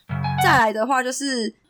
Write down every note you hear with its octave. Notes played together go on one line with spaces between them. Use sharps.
F#2 C#3
G#5
F#5